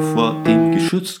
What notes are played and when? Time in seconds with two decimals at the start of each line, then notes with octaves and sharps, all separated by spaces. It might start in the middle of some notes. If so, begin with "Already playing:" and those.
Already playing: D#3
0.46 E3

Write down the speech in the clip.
vor dem geschützt?